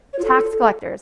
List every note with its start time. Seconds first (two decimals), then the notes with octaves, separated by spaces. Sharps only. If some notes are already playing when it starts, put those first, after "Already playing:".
0.13 C#5
0.19 F4
0.24 A4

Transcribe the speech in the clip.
tax collectors